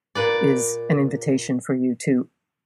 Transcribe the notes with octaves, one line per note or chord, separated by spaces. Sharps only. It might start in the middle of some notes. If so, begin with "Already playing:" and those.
A#2 B4 D5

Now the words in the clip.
is an invitation for you to